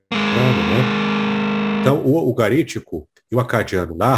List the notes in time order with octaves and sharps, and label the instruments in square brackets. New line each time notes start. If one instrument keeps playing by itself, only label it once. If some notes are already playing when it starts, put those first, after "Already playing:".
[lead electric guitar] G#3 A#3